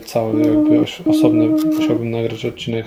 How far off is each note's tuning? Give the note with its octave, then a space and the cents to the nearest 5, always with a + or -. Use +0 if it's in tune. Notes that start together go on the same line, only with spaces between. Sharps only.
D#4 -40
D#4 +0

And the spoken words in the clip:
cały jakby osobny musiałbym nagrać odcinek